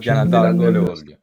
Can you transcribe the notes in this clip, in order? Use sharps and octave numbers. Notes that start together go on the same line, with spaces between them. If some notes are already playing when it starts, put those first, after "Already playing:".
C#3
F3